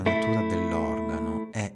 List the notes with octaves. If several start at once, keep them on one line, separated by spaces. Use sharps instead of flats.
A3 E4